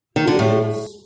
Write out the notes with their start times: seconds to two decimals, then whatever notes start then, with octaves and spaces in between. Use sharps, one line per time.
0.16 D#3
0.27 D3
0.39 A2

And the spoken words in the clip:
Deus